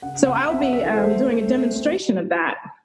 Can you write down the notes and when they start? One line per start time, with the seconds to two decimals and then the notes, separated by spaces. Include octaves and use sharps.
0.02 C#3 F#5
0.19 C#3
0.26 F#5
0.35 C#3
0.49 C4 E5
0.61 F#5
0.65 C4
0.73 E5
0.82 E3 A4
0.97 A3 C5
1.12 A3
1.28 A3
1.44 C4
1.60 C4
1.75 C4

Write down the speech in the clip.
So I'll be um, doing a demonstration of that